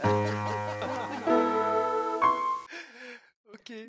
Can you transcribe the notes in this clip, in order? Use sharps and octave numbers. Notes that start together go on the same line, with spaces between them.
G#2
B3 E4 A4
C6 C#6